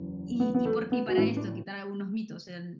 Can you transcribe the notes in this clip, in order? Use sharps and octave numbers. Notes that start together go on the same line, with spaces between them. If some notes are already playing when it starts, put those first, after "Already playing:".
Already playing: F#1 E2 E3
B3
B3
A3
B3
F#4
A1 A2 E3 E4
D4